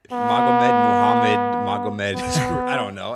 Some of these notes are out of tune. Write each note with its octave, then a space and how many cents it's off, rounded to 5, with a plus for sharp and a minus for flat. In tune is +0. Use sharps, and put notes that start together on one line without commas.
B3 -35
B3 +20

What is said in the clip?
Magomed, Muhammad, Magomed. I don't know.